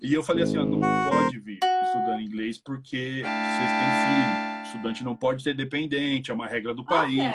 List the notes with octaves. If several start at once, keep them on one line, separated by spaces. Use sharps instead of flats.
G#1
F#4 F#5
E1 A#4 C5
F#4
A3 D4 E4 F5 G5 A5